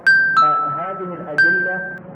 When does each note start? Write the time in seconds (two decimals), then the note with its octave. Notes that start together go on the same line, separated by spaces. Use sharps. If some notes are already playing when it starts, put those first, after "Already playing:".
0.07 G6
0.37 E6
1.38 G6